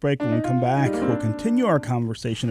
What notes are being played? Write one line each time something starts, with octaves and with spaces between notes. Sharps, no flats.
D4
D#4
F4
D#4
G3
A#3
C4
D4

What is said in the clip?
break. When we come back, we'll continue our conversation